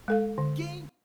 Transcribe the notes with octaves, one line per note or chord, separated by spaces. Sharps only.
G#3 A4 F5
D3